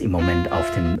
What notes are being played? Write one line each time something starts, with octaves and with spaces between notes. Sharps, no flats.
F4
F4 E5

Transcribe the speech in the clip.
im Moment auf den